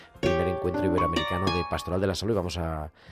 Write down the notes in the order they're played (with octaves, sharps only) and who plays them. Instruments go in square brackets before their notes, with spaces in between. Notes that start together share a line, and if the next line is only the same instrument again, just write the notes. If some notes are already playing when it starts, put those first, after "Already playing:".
[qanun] G4 C#5
[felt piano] D4
C#6
[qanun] D5 A#5
G#5